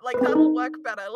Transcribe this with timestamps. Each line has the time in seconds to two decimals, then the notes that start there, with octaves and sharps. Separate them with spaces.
0.14 B4
0.21 C4
0.28 A4
0.35 D#4